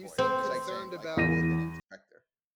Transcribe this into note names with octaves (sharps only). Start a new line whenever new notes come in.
C4
E2 A#6 D#7